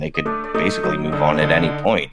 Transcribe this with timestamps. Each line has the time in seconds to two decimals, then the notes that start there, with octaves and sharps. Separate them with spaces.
0.14 D#5
0.25 A3 D4 D5
0.44 D5
0.54 A3 D#4 D#5
0.83 F#3 D#4 D#5
1.12 D3 D#4 D#5
1.42 D3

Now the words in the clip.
They could basically move on at any point.